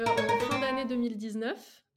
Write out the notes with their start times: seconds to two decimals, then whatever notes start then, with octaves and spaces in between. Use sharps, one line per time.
0.06 A#4
0.17 C#5
0.29 A#4
0.40 B3
0.51 C4